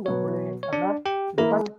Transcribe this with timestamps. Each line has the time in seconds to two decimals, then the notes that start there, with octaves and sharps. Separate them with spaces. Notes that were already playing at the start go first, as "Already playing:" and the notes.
0.05 B2 F#3 B3 F#4 C#5
0.63 C#5
0.73 D4 D5
1.06 G4 G5
1.38 E3 A#3 E4 A#4 A#5